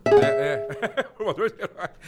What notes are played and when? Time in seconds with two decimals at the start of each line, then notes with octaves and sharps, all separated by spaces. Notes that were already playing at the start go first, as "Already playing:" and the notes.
0.06 E5
0.11 G#4
0.17 F#5
0.22 E5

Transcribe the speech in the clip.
É, é, formador de heróis.